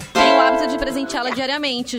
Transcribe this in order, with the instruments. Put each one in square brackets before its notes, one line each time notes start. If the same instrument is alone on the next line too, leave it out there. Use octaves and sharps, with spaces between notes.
[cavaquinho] E4 A4 C5 F5